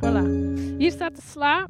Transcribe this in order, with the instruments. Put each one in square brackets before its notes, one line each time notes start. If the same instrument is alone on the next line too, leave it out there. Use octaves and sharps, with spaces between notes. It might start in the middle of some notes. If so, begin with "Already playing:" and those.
[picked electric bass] F2 [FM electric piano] C#4 G#4 D5